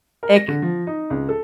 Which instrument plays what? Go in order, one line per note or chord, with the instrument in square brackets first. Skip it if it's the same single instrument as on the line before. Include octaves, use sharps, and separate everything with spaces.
[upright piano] A#4
A#6
D3
F3
D#4
C#2
A4